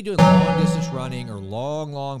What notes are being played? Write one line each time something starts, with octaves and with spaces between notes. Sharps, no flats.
E3 F#3